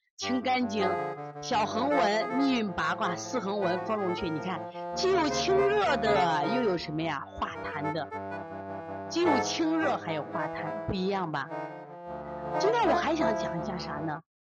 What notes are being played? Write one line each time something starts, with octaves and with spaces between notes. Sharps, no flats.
G2 G4
G2
G2
F3 G#4
D3
D3
D3
G2
F3
F3 A4
F3
G#4
F3 A4
G#4
A2
F3
A2
A2 G#4
F3
A4
F3
A2 B4
A2 F#4
G4
A2 G#4
A4
A2 A#4
F3
F3
F3
D#2
C#3
D#2 C5
C#3
C5
D#2
D#2 B4
C#3 G#4
A4
F3
C#3 A#4
D#2
D#2
G2
G2
E3
G2 A#4
B4
G2 A#4
A4
G2
G2 A4
E3 B4
G2
E3
G2
E3
G#2 A4
E3
E3
G#2 G4
G#2
D#4
E3
E4
E3 D#4
G#2
E4
E3
G#2
E3
E3
D3 D#4
F3
F3
D2
F3
D3
D#4
D3 E4
D2 E4
F4
D2
F3 E4
D2
D2
E3
G2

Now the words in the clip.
清肝经。小横纹、逆运八卦、四横纹、丰隆穴，你看，既有清热的，又有什么呀？化痰的，既有清热，还有化痰，不一样吧？今天我还想讲一下啥呢？